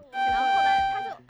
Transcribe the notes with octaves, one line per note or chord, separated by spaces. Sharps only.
G5